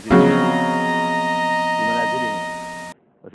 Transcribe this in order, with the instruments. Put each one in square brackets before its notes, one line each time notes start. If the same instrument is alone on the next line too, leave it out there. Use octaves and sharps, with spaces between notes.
[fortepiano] C#3 F#3 [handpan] F3 B3 C4 [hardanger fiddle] D#5 A#5